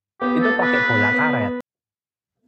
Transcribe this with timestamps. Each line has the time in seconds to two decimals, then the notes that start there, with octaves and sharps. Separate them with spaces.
0.21 B3 G4
0.41 A4
0.51 B3
0.62 B4
0.81 B3
1.12 B3